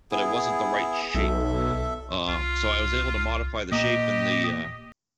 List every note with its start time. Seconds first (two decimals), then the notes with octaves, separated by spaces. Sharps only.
0.11 B3 E4 G#4
1.14 B1 A4 E5
2.28 C2 F4
3.72 A#2 A#3 G4 D#5 A#5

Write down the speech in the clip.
but it wasn't the right shape. Um, so I was able to modify the shape in the uh,